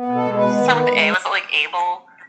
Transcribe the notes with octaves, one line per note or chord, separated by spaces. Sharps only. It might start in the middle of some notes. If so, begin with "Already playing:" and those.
Already playing: B3
B2
A4
G#3
B4
B3
D#3 B4
B3
B4
G#3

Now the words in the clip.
Start with A. Was it like Abel?